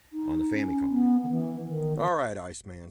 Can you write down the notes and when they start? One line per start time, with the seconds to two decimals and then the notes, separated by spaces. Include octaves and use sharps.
0.13 D#4
0.52 C#4
0.89 B3
1.23 D#3
1.29 E3
1.66 D#3